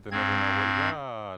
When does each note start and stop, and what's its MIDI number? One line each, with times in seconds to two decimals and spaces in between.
0.11 0.89 43
0.11 0.89 60
0.11 0.89 92